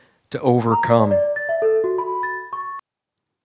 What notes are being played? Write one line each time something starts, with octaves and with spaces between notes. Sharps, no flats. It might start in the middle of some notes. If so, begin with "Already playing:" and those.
A#5
D5
D5
A6
E5
A4
F#4
B5
A6
C#6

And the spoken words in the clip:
to overcome.